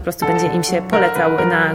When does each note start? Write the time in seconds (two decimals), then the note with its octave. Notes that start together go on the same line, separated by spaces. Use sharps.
0.22 D3 A4
0.46 D3
0.68 F#3
0.92 D3 A#4
1.15 D3 B4
1.38 F#3 A#4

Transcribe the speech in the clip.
prostu będzie im się polecał na